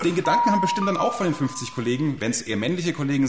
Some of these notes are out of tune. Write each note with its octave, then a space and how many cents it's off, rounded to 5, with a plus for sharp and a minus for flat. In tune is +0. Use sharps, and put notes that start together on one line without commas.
A#5 +35
D6 +25
B5 +45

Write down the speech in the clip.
Den Gedanken haben bestimmt dann auch von den 50 Kollegen, wenn es eher männliche Kollegen